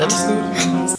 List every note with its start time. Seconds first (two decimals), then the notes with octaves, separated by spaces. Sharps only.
0.05 F#2 F3
0.23 G#3
0.39 F#2
0.56 F2
0.73 F#3